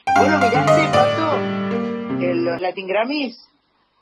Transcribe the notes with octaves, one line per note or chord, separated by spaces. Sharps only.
G5
G2 F5
F5
D3
D#5
A2 D5
G3
A#3
C3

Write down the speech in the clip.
¿Vos lo miraste, Pato? los Latin Grammys.